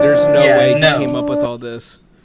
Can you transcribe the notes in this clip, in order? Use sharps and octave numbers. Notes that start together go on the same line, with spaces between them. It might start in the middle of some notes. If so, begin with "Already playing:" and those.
Already playing: A2 F3 D4 D5
D4 D5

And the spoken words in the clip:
There's no Yeah, way he came up with all this."